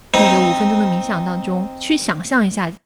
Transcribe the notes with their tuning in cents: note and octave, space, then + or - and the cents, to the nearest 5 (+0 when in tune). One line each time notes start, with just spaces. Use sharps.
C4 +0 D#4 -5 B5 -45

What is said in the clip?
那个五分钟的冥想当中去想象一下。